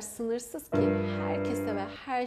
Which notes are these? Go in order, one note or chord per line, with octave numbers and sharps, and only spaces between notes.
G2 F3 A#4 E5